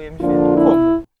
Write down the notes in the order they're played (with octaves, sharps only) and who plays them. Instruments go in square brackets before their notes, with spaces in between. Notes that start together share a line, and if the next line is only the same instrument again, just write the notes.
[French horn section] F2 D3 F3 A#3 D4 F4
E4